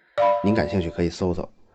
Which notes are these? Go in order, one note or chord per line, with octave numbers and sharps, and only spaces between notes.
D5 F5 B5